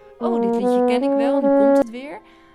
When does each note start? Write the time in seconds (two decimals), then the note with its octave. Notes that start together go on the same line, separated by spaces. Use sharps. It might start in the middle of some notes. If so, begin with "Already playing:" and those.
0.21 A#3
0.61 B3
1.02 C#4
1.43 C#4